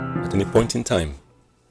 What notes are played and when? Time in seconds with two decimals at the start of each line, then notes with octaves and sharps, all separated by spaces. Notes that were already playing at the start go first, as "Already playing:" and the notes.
Already playing: E2 C3 E6 F6
0.16 F3